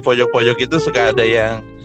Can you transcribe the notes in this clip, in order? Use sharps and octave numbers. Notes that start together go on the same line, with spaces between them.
A#4
A#4
A4
G4
F#4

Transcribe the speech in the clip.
pojok-pojok itu suka ada yang